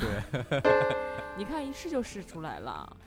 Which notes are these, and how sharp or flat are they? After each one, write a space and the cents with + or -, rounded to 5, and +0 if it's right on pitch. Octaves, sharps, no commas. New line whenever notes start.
D4 +0 G#4 +30 C5 +0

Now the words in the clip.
对，你看一试就试出来了。